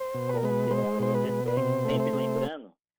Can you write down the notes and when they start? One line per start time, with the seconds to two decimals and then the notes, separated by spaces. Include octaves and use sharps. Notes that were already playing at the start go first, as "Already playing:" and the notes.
Already playing: C5
0.14 B2
0.29 B4
0.37 A#4
0.43 G#3 B4
0.71 G#3 C5
1.00 B2 C5
1.14 B4
1.29 B2
1.48 B4
1.57 C3 C5
1.85 A3
2.00 C5
2.13 C3